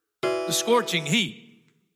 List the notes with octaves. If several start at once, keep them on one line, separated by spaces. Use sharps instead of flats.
E3 F#4 B4 D5